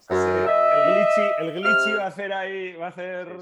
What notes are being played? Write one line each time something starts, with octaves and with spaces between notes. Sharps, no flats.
F#2
D#5 E5
C3 E5 F6